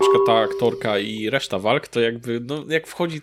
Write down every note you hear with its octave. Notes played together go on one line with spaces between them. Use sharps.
G4 B5